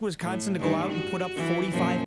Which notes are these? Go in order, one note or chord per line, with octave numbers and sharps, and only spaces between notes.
A2
G2 D#3
F#4
E3
F#2 A#2 F3